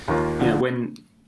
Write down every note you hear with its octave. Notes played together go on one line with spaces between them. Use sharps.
D#2 D#3 A#3 F4 A#4
D3 F3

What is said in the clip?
you know when